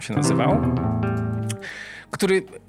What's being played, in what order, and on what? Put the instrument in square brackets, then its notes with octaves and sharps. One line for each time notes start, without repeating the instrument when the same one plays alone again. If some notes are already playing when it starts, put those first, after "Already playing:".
[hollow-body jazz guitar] D3
[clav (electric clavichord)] C3 [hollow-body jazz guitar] E3
[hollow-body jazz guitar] D3
[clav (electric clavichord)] E2
[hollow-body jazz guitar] B2
[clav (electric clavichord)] E2
[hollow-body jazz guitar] A2
[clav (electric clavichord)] G3